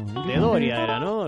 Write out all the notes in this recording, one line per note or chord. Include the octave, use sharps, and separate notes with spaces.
F#4
E2
A#3
E4
A4